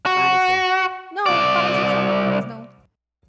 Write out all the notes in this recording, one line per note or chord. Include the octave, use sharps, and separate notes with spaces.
F#4
C2 D5